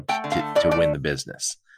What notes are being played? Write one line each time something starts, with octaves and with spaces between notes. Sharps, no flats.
A3 G5
D3
F5
A3
A2 D5
A3 D5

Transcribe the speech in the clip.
to, to, to win the business